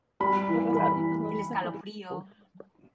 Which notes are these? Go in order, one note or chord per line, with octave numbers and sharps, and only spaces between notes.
G3 B5
E3
E3 B5